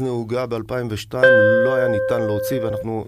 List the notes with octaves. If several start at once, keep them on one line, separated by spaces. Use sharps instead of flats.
C5 G6